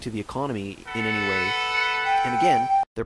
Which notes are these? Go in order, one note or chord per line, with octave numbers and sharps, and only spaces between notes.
A4 B4 F#5
G5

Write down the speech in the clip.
to the economy in any way. And again, they're